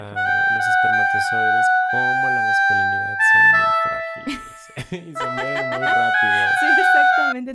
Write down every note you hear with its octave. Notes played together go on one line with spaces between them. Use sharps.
F#5
G5
F#5
G5
F#5
G5
A5
E5
E5
F#5
G#5
G5
F#5
G5
F#5
F5